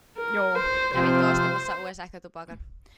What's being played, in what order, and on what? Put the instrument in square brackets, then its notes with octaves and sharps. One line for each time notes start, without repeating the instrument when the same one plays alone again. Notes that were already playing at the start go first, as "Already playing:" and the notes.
[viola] A#4
C5
[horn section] C3 F3 C4 F4 [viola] C5